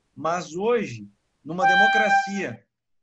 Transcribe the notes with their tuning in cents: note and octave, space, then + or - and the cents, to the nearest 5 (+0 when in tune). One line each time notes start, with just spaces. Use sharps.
G5 +5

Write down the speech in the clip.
Mas hoje, numa democracia,